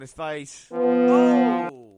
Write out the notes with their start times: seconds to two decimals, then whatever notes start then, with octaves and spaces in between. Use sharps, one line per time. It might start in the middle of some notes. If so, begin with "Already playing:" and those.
0.72 F3 B3